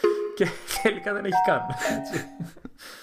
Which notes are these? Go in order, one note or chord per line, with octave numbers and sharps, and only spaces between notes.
F4 G#4
G5
F#5 A#5 G6
C#4 D#5 E5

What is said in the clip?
Και τελικά δεν έχει καν. Έτσι.